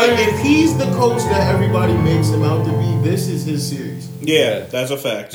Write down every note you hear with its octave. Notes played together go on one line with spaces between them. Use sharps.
C6
F#2 A#5
C#3 A3 C6
A#2
A3
C3
F#3 A#3
A#2 C6
A3 F#5
A5
F2 A#5
C3 F#3
A2 C#6
A3
F2 C6
D#3 A#3 C#6
A2 C6
A3
C3 C6
F3 A3
A2 C6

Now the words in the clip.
But other- if he's the coach that everybody makes him out to be, this is his series. Yeah, Yeah. that's a fact.